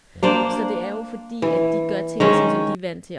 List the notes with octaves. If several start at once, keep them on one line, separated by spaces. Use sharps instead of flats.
A#3 D4 C5 D5
E3
D#3 G#3 C#4